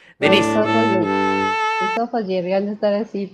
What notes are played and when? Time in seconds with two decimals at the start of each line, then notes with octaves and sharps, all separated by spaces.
0.23 A2 D4
0.64 A2 A4
1.05 G2 A4